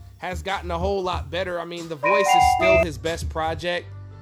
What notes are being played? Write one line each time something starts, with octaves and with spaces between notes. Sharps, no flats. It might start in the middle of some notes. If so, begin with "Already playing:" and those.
D5 B5 C6 A#6 D7 D#7
F#5 G5 B5 C7 F7
E4 E5 D#6 C7 D7 E7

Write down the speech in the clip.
has gotten a whole lot better. I mean, The Voice is still his best project,